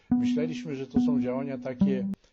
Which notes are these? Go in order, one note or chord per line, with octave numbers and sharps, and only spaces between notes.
B3
B3
G3